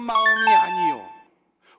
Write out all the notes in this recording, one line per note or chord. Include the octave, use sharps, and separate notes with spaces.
C#6
A6
G6
A5